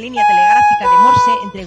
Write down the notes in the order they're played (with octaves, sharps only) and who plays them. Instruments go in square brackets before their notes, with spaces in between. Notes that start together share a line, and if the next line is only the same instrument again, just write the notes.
[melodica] G#5
B4